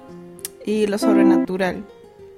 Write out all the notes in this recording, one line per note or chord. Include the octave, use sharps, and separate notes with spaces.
C4 E4